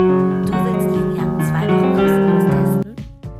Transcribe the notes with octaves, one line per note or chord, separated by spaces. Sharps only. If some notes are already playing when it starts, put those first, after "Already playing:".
Already playing: F#2 F#3 F#4
C#3
F#2
D#2 F#3 F#4
G#3
D#3
D#2
D#3
G#3
F#3 F#4
C4
G3 G4
D#3
F3
C#3